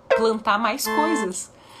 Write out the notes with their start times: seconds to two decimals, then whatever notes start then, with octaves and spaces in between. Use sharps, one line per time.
0.10 A#4 C5 E5
0.86 A3 A5 C6